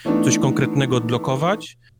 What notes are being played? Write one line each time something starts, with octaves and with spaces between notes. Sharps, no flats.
E3 A3 B3 D4 D#4